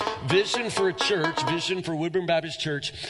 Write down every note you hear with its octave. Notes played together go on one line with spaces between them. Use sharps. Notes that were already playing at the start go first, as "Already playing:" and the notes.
G#3
A3
C#4
B3
A3
C#4
E4
D#4
E4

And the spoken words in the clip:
Vision for a church, vision for Woodburn Baptist Church